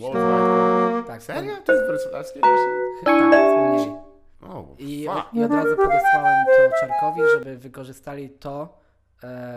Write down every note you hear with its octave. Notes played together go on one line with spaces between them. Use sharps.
F#3 A#3
C5
F#4 B4 A#5
D4 E4 G#5 C#6
G4 D5 E5
A#3
D4
A#4
G4
F5
G5
G5
C5
E5
G#5
A#4